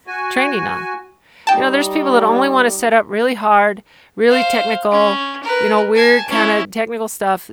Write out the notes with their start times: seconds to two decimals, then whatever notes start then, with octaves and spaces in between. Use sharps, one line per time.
0.07 F#4 G#5
1.47 G3 D#4 G5 A5
4.29 C5 F5
4.91 C#4
5.43 A#4 B4
5.95 G#5 A5
6.28 C#4 E4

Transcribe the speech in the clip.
training on. You know, there's people that only want to set up really hard, really technical, you know, weird kind of technical stuff.